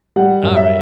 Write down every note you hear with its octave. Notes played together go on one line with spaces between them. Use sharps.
G3 F#5
F#2
E5